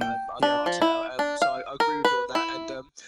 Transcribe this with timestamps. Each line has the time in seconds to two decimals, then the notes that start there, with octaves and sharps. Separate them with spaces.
0.01 G5
0.43 D4
0.66 F3
0.82 E4
1.19 D4
1.42 F5
1.80 A#4
2.05 B4
2.35 E4